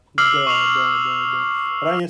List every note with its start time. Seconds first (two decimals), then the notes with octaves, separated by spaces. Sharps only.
0.18 D6 E6 F6 C7 F#7
0.47 C#6 C7 F7